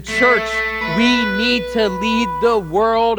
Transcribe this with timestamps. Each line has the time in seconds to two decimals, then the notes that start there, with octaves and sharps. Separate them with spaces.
0.08 A3
0.81 B4